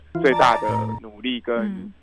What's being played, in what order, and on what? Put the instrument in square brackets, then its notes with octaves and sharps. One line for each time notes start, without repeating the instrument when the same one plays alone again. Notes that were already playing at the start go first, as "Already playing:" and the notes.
[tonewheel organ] E3 F4
[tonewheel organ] D5 A5 [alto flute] A#5
[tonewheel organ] A2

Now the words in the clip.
最大的努力跟嗯。